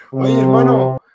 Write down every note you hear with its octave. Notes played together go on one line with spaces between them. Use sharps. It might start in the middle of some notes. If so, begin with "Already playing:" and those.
C3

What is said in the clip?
Oye, hermano,